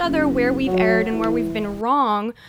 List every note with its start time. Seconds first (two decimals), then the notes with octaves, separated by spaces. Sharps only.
0.03 F#1
0.67 F#3
1.12 E3